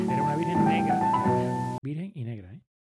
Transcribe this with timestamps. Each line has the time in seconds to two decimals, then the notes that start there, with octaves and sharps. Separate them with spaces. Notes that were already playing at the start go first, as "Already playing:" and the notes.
Already playing: A2 F#3
0.08 A5
0.20 A5
0.55 A2 E3 G3 A5
0.66 G5
0.78 G5
0.89 F#5
1.01 A5
1.13 B5
1.24 B2 F#3 A5